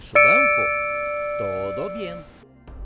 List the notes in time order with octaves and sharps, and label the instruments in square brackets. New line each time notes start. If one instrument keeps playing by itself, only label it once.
[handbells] D5 E6 C#7 D7